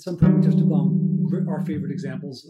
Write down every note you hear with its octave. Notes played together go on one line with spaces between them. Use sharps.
D#3 F#3 G3